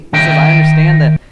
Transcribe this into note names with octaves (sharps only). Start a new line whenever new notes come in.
D#3 A#4 E5 G5